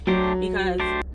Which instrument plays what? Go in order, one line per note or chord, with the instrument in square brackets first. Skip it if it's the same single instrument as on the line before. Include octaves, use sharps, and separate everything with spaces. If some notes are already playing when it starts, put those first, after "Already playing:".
[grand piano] F#3 [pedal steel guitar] A3 D4 G4 C5
[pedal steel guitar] A3 D4 G4 C5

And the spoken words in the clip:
Because